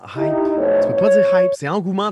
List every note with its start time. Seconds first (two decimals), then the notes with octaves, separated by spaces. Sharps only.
0.16 D#4 E4 G4
0.56 B1 F2 A3 C5 C#5
0.93 C#5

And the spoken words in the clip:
hype peux pas dire hype, c'est engouement.